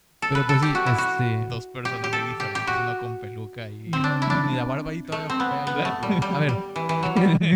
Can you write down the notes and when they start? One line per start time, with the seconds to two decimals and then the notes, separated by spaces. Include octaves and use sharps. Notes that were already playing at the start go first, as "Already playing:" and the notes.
0.22 A4
0.35 B4
0.49 A4
0.62 G4
0.75 F#4
0.86 E4
0.98 F#4
1.85 G4
2.04 G4
2.13 A4
2.40 G4
2.55 G4
2.67 F#4
3.93 C4
4.04 D4
4.22 E4
4.30 D4
5.12 A3
5.30 C4
5.40 B3
5.67 B3
5.85 A3
6.03 G3
6.22 G3
6.49 G3
6.76 E3
6.89 E3
7.03 F#3
7.16 G3